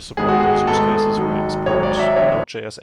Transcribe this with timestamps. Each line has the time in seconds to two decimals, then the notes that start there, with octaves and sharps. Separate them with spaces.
0.17 G#1 G#2 G#3 B3 G#4
0.28 F#4
0.40 G#4
0.67 G#1 G#2 G#3 B3 A4
1.17 G#1 G#2 F#3
1.66 G#1 G#2 F#3 C#5
1.83 D5
1.99 E5
2.16 E2 D3 F#3 C#5